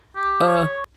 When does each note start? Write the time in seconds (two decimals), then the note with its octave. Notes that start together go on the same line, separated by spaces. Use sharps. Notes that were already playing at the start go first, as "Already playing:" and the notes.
0.16 G4
0.48 C#5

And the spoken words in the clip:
Og